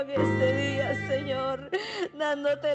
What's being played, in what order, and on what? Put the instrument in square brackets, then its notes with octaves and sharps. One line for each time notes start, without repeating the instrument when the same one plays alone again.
[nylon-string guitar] D#2 C5 [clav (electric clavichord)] G#2 [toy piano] E4 F#4 D6 [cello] G4 G5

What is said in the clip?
en este día, Señor, dándote